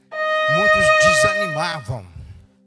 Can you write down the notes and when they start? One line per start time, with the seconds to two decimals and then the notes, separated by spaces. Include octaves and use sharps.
0.17 D#5